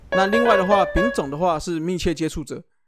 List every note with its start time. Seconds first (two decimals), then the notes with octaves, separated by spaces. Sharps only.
0.12 C#5
0.33 C#5
0.45 B4
0.51 C#5
0.71 D5
0.97 C#5